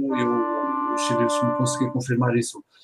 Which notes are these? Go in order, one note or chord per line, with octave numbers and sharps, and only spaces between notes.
D4 D5 C6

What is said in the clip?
eu, o Sirius me conseguir confirmar isso,